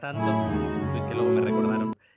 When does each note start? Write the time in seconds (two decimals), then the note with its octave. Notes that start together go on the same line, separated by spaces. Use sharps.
0.13 A2 F#3 C#4 E4 G#4
0.45 D#2 C#3 G#3 D#4 F#4
0.78 F#2 C#3 G#3 C#4
1.10 A2 F#3 C#4
1.42 B2 A3 E4